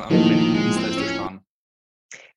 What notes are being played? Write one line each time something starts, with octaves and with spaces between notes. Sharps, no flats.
A2 D#3 F3 A#3 D#4
D#3
G#3
C4
C#4